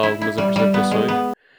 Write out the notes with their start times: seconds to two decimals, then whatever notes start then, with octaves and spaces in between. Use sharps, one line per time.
0.03 E4
0.21 E4
0.38 G3
0.56 G3
0.74 B3
0.91 G#3
1.08 B3